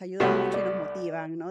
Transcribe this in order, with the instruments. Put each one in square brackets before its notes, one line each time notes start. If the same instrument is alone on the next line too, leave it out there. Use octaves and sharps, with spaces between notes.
[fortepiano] C2 A3 B3 [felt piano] F#4 G4 C#5
[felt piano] D5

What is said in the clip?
ayudan mucho y nos motivan, ¿no?